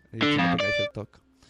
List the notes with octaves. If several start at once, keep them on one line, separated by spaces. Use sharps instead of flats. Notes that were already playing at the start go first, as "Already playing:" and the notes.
D3
F2
D5